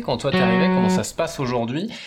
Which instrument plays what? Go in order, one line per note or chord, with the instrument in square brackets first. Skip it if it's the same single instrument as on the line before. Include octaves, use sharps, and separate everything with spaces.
[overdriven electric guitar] F#3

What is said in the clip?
quand toi t'es arrivé comment ça se passe aujourd'hui?